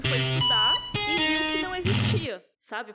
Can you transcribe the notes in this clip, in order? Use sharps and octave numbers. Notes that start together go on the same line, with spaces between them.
C3 G4
B5
G#4
D#4
G#2 B2